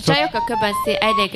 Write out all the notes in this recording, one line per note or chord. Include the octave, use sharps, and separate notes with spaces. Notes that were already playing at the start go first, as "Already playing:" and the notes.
F#5
A#5
A5
C6
D5
C#6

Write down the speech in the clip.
Csajok a szí- elég